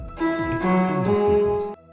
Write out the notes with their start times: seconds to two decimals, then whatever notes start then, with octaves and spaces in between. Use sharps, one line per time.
0.18 E4
0.60 F#3
1.04 G#3